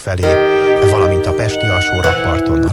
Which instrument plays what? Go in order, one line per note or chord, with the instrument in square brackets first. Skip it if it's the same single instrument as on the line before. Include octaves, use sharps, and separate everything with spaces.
[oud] D#3 [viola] G4
[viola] F#5
[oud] E3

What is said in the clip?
felé, valamint a Pesti alsó rakparton a